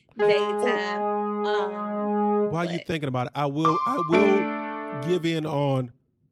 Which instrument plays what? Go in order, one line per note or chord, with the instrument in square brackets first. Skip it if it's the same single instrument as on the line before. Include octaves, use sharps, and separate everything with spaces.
[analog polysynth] G#3 G#4
[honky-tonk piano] C6 D6
A3 D4 D7